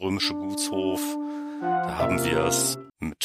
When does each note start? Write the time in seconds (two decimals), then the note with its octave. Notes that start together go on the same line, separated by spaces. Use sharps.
0.20 D4
1.61 F3 F4 F#5
2.00 C3 A#3 C#4 F4 E5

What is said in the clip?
römische Gutshof. Da haben wir es mit